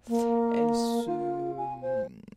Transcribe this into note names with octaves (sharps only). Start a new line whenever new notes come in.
A#3
F4
G#5
C5